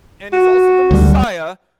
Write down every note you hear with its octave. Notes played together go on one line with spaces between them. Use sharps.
F#4
D2 G3